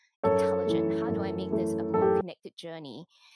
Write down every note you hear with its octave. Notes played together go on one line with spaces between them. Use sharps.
F#2 A4 C#5
E3 A3
F#2
E3 A3
F#2 A4
G4